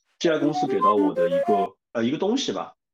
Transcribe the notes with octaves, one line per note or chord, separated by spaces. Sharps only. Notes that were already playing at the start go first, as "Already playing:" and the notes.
D#5
E4
F#5
G4
C6
D4
C5
C#5
F5